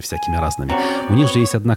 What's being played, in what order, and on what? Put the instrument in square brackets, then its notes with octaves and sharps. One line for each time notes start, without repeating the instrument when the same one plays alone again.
[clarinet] G#5
[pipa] F#3 [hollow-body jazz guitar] C4 F#4 [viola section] C#4 D5 [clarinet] G5
[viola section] B3 C#5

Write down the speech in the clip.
всякими разными. У них же есть одна